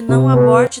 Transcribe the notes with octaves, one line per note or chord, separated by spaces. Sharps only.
C3
B3